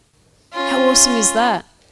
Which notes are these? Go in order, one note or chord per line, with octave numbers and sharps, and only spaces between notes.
C#4 F4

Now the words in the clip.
How awesome is that?